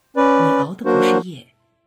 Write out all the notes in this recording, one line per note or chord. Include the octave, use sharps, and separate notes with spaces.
C#4 B4 D5
F#3 A#3 D4 F#4 A#4 C5